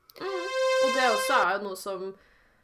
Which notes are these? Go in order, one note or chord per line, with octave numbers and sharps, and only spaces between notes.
C5